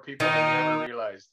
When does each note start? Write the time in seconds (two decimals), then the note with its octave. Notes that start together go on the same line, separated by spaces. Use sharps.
0.20 D#3 D#4